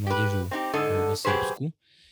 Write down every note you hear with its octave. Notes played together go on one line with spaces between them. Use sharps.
G4 B4
C4 D#4 G4
G#2 D3 A4 D#5
F#3 G4 G#4 B4 C5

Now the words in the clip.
mládežou v Srbsku.